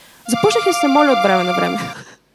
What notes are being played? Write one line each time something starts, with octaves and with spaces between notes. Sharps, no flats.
F5 D6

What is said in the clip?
Започнах да се моля от време на време.